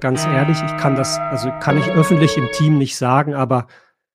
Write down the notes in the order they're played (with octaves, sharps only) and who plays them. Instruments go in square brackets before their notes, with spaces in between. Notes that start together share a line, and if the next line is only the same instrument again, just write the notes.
[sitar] D#3 [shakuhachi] E5
[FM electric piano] F#3 A4 A#4 [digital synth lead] C#5